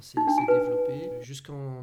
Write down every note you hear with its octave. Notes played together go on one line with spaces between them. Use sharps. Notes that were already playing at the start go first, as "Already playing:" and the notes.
D#4
D4
G#5
B4